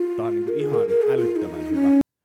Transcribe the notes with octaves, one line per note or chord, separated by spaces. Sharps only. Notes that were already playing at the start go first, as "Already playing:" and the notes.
Already playing: F4
A#4
G#4
A#4
A#4
G#4
F4
F4
D#4
C#4